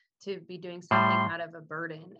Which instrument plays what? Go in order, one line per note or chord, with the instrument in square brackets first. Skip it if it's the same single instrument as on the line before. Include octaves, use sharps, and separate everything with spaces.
[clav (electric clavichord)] A2 G3 [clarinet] C6